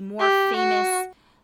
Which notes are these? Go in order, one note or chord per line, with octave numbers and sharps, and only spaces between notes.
G4
F#4